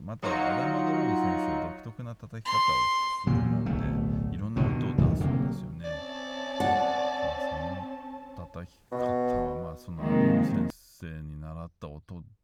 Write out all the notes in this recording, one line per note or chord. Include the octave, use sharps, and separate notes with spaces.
F#3 D#4 F4 F#4 C#7
C6
A#2 F#3 G3
D1 B1 A3
G2 B2 D3 D#3
F2 D#3 G3
D1 C3 F#3 A#3
C4 C#4 D5 A5
F#5
B2
C3 D#3 F3 F#3 G#3 A#3